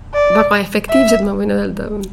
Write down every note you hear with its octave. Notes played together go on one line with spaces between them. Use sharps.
D5
E5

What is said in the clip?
väga efektiivsed, ma võin öelda,